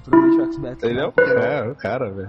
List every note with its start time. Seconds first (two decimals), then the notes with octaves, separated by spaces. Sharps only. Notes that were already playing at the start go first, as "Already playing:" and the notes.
0.13 E4
1.18 B4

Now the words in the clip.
Provavelmente o Wax Battler. Ele né? é o que cara, o cara, velho.